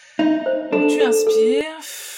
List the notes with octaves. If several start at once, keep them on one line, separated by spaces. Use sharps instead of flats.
D#4 E5
C5
D4 A4
A4
A4